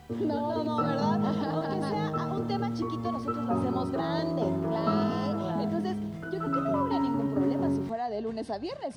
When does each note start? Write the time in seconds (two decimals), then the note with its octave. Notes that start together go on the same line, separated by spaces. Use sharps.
0.09 A#2
0.32 A#2
0.55 A#2
0.78 D#3 E6
1.01 G#2
1.23 D#3
1.46 D#3
1.69 G#2
1.92 D#3
2.13 A#2 E6
2.37 A#2
2.59 A#2
2.82 A#2 C#6
3.04 A#2 C#6
3.27 A#2 E6
3.50 F#2 D#6
3.73 F#2
3.95 E3
4.18 E3
4.42 F#2
4.64 E3
4.86 G#2 E6
5.09 G#2
5.32 E3
5.55 G#2
5.78 G#2
6.00 E3
6.23 E3 F#6
6.40 E6
6.46 C#3
6.53 E6
6.57 D#6
6.68 F#2
6.74 B5
6.91 C#3 A#5
7.14 C#3
7.36 C#3
7.59 F#2